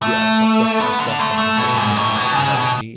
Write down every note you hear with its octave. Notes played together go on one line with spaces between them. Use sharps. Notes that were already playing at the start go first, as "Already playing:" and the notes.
A3
B3
D3
A3
A3
B2
G#2
A2
B2
C#3
B2